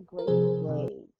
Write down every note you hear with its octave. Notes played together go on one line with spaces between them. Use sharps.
A#4
C3 F3 G#4 C5
C3 D#3